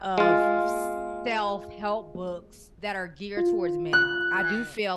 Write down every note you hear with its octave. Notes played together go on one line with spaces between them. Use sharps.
G#3 F4
F4
F#6